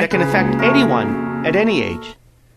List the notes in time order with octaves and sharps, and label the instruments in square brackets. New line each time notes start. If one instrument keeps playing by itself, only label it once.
[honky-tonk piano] C#3 [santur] B4
[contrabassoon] C#2 [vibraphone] A#3 F#4
[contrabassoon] F2 [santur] A3 A#4